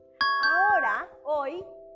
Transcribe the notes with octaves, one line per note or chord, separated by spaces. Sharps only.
C#6 G#6
G6